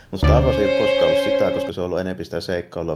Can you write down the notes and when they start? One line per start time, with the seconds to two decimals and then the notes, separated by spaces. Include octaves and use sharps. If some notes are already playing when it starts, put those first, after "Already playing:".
0.23 D2 C#4 C5 D5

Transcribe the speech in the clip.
Mutta Star Wars ei ole koskaan ollut sitä, koska se on ollut enemmän sitä seikkailua